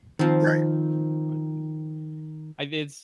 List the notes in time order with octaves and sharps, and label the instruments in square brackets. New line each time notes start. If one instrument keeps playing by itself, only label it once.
[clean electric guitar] D#3 [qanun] F3 C4